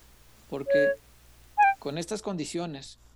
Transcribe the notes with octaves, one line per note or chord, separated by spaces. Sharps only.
C#5
G#5
G5